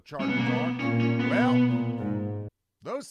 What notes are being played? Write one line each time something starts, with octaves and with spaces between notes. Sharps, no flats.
B2 C#4
B3
A#3
B3
A#2 C#4
C#4
B3
B2
A#2
G#2